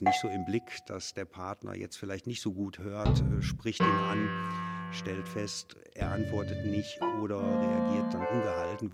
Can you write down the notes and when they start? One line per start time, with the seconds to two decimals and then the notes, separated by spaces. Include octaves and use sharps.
0.06 F#5
3.05 D1 B1
3.80 G2 F3 G3 C#6
6.01 F#2 A2 C#3 D5
7.01 F4 B5
7.38 F3 G#3 A#3
8.19 A4 C5 D5 F#5 A5 C6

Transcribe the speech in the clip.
nicht so im Blick, dass der Partner jetzt vielleicht nicht so gut hört, äh, spricht ihn an stellt fest, er antwortet nicht oder reagiert dann ungehalten,